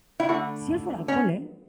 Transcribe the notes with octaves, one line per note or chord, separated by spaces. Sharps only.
E4
D3 A3 F#4
C#4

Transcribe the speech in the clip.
si él fuera al cole,